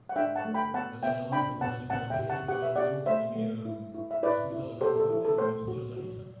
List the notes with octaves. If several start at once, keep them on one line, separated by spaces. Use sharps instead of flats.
F#5
D4 E5 G5
F#5 A5
A3
G5 B5
B3 F#5 A5
B3 E5 G5
D4 G5 B5
B3 F#5 A5
C4 F#5 A5
E5 G5
G4
F#5 A5
G4 F#5
E5
G4 D5 F#5
A3 C5 E5
A3
E4
E4
E5
E4 B4 D5
E4
G4 A4 C5
A4
E4 A4
A4
A3 A4 C5
F#4
F#4